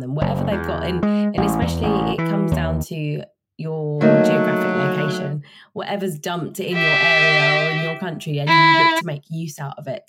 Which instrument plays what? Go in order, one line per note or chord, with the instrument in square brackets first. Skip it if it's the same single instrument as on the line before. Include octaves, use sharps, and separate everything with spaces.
[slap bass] F#1
E2
G#3
A1
E2
A1
E3
D#2
[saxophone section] F#3 [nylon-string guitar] A3 A#3 D#4
[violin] G4 E5
E4